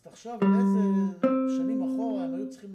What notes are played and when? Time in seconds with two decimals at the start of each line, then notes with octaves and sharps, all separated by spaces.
0.42 G3
1.23 C4